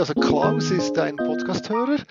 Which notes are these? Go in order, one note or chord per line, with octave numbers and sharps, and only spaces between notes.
A#3 C4 C#4 F4 G#4
D#3 B3 G#4 D#6 G6
D4 G#4 C5
B3 F4 D#5 G6
A#5 D6 D#6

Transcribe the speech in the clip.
Also Klaus ist ein Podcast-Hörer.